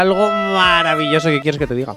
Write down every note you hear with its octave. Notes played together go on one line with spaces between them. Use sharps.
E5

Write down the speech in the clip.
algo maravilloso. ¿Qué quieres que te diga?